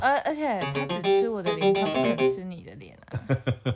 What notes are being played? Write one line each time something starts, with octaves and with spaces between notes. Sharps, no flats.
C#3
C#3
F3
G3
G#3
G3
G3
D#3
C3
A#2
C3